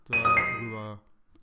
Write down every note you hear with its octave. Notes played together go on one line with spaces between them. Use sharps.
D#7
D#6
C7